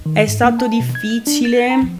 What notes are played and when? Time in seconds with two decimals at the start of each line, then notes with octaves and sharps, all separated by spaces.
0.06 D#3
0.28 G#2
0.44 A#3
0.59 A5
0.80 B2
0.95 G#6
1.27 D4
1.45 A6
1.70 A#5
1.83 F3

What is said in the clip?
È stato difficile